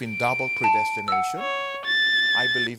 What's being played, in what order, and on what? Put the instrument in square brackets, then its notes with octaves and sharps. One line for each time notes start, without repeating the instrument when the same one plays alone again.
[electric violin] D7
[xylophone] A5
F#5 E6
[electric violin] C#5
A6